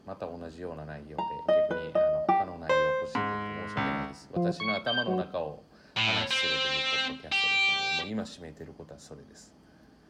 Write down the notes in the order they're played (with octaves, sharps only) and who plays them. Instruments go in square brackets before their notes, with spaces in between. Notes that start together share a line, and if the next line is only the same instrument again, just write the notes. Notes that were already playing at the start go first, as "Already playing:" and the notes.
[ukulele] A#5
D#5
B4
D#5
G4
[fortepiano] C5
G#2
C#2
[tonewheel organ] F3
C#6
G6
F#3
[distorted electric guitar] A2
C4
G4